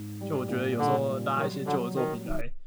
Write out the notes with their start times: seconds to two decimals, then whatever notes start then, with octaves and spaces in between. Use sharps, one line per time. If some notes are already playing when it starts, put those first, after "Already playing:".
Already playing: G#2
0.21 G3
0.49 A#2
0.78 A#2 D3
1.08 G3
1.36 D#3 F#3
1.66 D3 F#3
1.96 D#3 F#3
2.25 D#3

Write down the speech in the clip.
就我觉得有时候拉一些旧的作品来